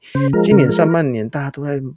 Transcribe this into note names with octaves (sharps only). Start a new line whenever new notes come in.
C#3 C5
F3 G#3 A#4
C#3 A#4
F3 G#3